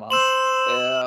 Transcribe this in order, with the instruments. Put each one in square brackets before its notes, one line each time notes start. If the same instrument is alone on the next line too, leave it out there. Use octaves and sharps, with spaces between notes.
[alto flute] C5 [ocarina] C6 [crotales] E6 E7 F#7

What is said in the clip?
vann. Eh,